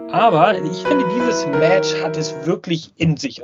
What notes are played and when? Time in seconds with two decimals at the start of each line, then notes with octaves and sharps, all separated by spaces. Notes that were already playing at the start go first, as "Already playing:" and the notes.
Already playing: A#3 E4
0.17 A#4
0.51 F#3
0.85 F#3 B4
1.20 E4 B4
1.53 D#3 A#4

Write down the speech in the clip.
Aber ich finde, dieses Match hat es wirklich in sich.